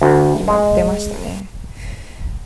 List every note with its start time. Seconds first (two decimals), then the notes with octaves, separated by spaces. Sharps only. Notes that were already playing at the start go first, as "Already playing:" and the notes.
0.02 D2
0.48 G#3